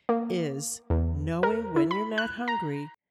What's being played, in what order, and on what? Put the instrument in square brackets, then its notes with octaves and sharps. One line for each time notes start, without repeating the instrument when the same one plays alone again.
[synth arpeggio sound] A#3
E2
A#4
E4
B5
F#6
A#5